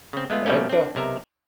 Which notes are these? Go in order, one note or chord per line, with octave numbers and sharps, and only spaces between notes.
C#3 C4
G#3 A3 B3 F4
B2 F3 G3 A3 A#3 C#4
C4 D4
B1 C3 A#4 E5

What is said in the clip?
weiter,